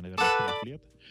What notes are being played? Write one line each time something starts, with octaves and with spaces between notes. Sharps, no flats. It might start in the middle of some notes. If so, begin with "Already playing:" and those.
A4 B4 F#5 D6
D5 B5 D6